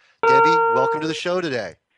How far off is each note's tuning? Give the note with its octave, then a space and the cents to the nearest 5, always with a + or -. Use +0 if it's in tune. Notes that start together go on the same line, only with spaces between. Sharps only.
A#4 -25